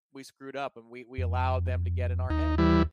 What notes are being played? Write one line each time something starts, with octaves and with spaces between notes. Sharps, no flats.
F2
D#2 D#4
E3 G3 E4